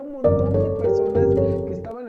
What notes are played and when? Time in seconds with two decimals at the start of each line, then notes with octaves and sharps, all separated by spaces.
0.24 G1 F2 C#3 A#4 D5
0.54 A4 C#5
0.84 G4 A#4
1.14 G1 F2 C#3 G4 A#4
1.37 A4 C#5